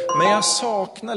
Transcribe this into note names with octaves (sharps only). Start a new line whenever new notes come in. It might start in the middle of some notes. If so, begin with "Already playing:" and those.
Already playing: F4 C5
C6
G#5